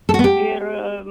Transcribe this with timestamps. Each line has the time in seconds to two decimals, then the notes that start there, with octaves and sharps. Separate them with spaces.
0.09 A4
0.14 F#4
0.19 B3
0.24 G4